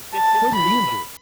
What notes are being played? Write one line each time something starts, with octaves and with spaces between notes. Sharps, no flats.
A5
B5